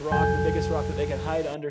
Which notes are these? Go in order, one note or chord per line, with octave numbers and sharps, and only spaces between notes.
C2 F2 F#3 A4 G#5 G6